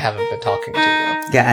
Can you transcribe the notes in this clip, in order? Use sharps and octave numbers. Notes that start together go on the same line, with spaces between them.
A#4
A#4
D#4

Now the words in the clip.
haven't been talking to you. Yeah,